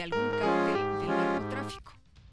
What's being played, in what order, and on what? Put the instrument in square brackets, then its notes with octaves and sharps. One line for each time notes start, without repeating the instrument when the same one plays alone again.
[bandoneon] G#2 [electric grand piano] A#4
[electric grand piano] A#4
[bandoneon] F3 G#3 C#4 F4 [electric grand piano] G#4
[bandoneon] G#2 [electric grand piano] G4
[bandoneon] F3 G#3 C#4 F4
G#2